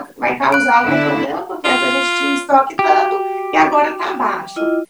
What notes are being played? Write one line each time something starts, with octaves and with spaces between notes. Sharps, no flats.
F#6 D7
D3 E4
F4
F#4 G4
E4 F4 D#5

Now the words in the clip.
vai causar algum problema, porque antes a gente tinha um estoque tanto e agora está baixo.